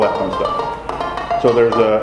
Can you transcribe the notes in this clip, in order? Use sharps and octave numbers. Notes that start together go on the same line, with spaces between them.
A#4
A#4
C5
D5
A#4
F#3
F4
F#4
F5
F#4
D5